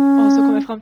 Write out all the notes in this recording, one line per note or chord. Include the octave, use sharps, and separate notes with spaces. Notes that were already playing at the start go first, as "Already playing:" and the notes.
Already playing: C#4